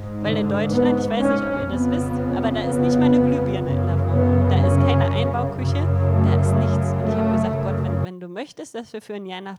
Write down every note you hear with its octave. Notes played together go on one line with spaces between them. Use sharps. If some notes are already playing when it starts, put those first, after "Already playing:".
Already playing: G#2
D3
B3
C#4
F2 C#3 B3
B3
F#2 C#3
B3
C#4
F#2 C#3
A3
A3
F#2 C#3